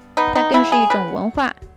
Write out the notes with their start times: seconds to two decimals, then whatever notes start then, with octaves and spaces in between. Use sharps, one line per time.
0.17 B3 D#4
0.35 D#4
0.54 C#3 E4
0.72 G#4
0.90 C#3 B4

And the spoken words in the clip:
它更是一种文化。